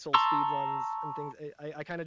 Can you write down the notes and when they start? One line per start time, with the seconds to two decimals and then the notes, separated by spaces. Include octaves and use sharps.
0.14 A5 A#5 C6 C#6 E6